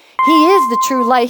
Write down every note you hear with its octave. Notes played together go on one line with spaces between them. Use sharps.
C6